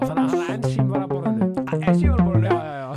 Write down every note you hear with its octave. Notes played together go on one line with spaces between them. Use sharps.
C4
C4
F4
C3
C3
C3
C#3
C#3
A3
F#3
C3
D#3
F3
D#2
F3
A2
F4